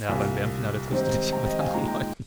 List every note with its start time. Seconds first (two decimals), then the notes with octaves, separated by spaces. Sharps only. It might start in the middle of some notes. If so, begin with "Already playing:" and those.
0.09 C2 A#2 G3 F5 G#5
0.91 G#2 D#3 G3 C4 D#4
1.32 G5 A#5
1.46 D#5 G5
1.60 F5 G#5
1.73 A#2 G#3 D#4 G5 A#5
1.87 G5 A#5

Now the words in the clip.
Ja, was. beim WM-Finale triffst du dich ja mit anderen Leuten.